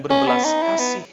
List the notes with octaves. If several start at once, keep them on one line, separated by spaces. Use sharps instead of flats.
C#4
B3
D#4
E4
B3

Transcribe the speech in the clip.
berbelas kasih